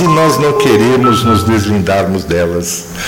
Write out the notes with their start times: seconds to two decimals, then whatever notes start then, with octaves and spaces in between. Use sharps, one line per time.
0.06 C6
0.56 G#4
1.04 E6
1.24 F#2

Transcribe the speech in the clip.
e nós não queremos nos deslindarmos delas.